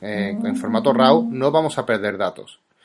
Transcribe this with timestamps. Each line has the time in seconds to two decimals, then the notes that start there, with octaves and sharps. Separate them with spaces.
0.14 G3
0.26 G#3
0.38 A#3
0.50 C4
0.67 A#3
0.75 G#3
0.87 A#3